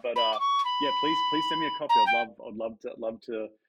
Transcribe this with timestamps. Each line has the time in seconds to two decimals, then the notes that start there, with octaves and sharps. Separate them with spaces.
0.16 B5
0.34 D6
0.40 C#6
0.65 B5
1.89 A#5
2.07 G5